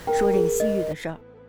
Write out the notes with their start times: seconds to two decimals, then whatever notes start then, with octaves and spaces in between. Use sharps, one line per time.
0.07 A#4 G5
0.33 G#4
0.60 D#5